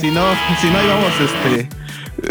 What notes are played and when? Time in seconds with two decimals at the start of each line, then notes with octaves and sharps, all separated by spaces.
0.04 A#4
0.20 E4 G#4
0.70 A2 D3
1.00 A2 E3
1.34 E2 G2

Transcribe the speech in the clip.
Si no, si no, ahí vamos, este.